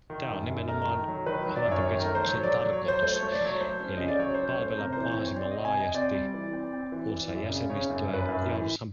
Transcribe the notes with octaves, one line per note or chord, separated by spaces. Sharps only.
D#3
F#2
F#2
A3 A#4
D#3
F#3
D#3 B4
F#3
D5
F#2
C#5
D#3 C#5
A3 A#4
C5
F#3 C#5
F#3 D5
D5
F#3
C#5
F#3
C5
A3 C5
C#5
A3
D5
F#3
C#5
A3 C5
C#4
C#3 D#5
D5
F#3 C#5
C#4 C5
C#5
A3 C5
C3 A#4
E3 C5
C#5
C4 C#5
C4 D5
C3 D#5
G#5
C3 D#5
C4 D5
G3
E3
C4
C4
E3
E3
F#2
C#3
C#3 C#5
F#2
F#2 B4
F#2
E3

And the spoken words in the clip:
tämä on nimenomaan havaintokeskuksen tarkoitus, eli palvella mahdollisimman laajasti Ursan jäsenistöä ja Ursan